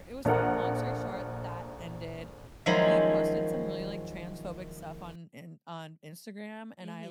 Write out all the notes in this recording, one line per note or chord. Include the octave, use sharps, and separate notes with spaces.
A#1 A4 A#4 F#5
D#3 F3 F#3 G#3 C#4 E4